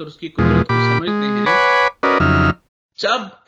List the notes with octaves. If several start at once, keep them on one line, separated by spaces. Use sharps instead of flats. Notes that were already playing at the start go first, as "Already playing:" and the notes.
E2 B2 F3 G#3
A#2 G4 B5 D6
G#3
B4 C#5 F#5 G#5 B5 D6
C#4 F#4 A#4 B4 D5 D#5
F2 C#3 F#3 D#4 E5 F6